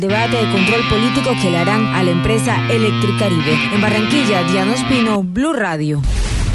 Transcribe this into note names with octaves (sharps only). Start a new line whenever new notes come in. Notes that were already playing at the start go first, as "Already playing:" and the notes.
A#2
C3
A#2
A#2
C3
A#2
A#2
C3
A#2
C3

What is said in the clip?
debate de control político que le harán a la empresa Electricaribe. En Barranquilla, Diana Ospino, Blue Radio.